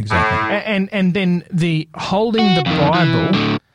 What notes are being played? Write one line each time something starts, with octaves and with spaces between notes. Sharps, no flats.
A2
F#4
F2 D#3
E3
A2 D3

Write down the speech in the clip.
Exactly. And and then the holding the Bible